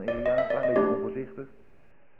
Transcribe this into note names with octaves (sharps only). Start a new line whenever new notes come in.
D5
D#5
E5
D5
D#5
A3 D4 G4 D5